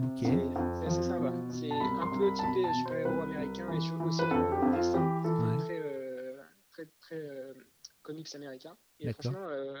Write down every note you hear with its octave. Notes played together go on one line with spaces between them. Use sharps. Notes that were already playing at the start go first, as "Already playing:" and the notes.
Already playing: C3
F2
F2
F3
B2
B2
A5
C2 B5
C6
C2
B5
A5
B2 B5
A5
B2
C5
C2 B4
C2
E3
E3
B4
F2 A4
G4
F2
F4
E3 G4
E3 A4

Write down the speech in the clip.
ok. C'est assez sympa. C'est un peu typé super-héros américain et aussi dans, le dessin. C'est très, très, très comics américain. Et franchement,